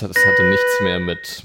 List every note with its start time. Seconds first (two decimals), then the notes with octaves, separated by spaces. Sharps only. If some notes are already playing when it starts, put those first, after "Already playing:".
0.16 B4 A#6